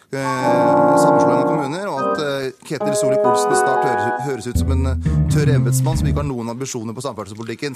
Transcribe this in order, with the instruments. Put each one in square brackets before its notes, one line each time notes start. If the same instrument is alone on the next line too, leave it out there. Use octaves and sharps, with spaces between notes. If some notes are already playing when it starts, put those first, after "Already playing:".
[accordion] A5 C#6
D3 D#3 F3 A#3 C#4 D4
F#2 G3 A#3 C4 D#6 G6
[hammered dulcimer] G#3
B3
F#4
G#5
[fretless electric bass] E2 B3
D2 D#3
F2 D3
C3
F#1 D2